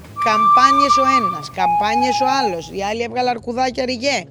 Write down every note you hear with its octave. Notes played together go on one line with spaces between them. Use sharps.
D6
G#5